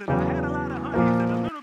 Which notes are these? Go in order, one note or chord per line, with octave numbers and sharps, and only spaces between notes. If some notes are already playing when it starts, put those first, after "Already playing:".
E2 C#3 F#3
A#2 F3 A#3